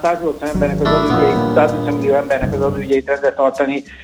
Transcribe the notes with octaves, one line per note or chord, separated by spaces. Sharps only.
G#1 F#3
A3 D4 E4
D#2 A#2 F3 B3
G2 A#2
F#1 C2 G2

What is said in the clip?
180 embernek az adóügyeit, 150 millió embernek az adóügyeit rendbe tartani,